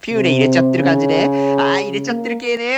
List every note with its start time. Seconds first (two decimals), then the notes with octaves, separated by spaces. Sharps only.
0.12 C3
0.77 C#3
2.07 A#3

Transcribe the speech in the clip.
ピューレ入れちゃってる感じね。あー、入れちゃってる系ね。